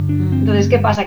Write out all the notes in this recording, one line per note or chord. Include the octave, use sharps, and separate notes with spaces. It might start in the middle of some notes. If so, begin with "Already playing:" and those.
Already playing: G2 D3
D4
C4
A3
G3